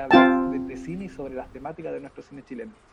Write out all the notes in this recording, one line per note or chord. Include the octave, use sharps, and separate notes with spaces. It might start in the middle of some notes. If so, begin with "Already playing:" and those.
C4 F4 G5 A5